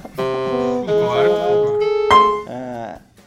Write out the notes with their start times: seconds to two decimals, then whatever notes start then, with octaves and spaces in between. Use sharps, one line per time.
0.18 C3
0.51 B3
0.88 G#3 G#4
1.81 A4
2.11 C6